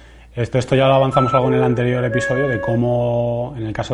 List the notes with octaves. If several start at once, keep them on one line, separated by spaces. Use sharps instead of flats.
D#5
E6
A4
C#5
C#5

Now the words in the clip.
Esto, esto ya lo avanzamos algo en el anterior episodio de cómo, en el caso